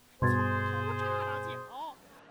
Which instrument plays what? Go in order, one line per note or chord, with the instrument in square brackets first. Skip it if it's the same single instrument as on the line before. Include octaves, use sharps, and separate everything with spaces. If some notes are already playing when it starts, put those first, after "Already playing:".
[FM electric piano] G2 [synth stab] B2 [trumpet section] G#4 C5 [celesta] C6 G#6 A6